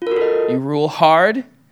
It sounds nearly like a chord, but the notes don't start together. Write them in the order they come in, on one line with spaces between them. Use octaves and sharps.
F4 A#4 F#4 A4 D#5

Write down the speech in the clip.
You rule hard,